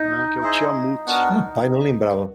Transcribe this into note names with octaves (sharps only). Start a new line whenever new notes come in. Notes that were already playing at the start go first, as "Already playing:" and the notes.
Already playing: D#4
E4 G#4 C5 D#5
B3 D4 F#4 A#4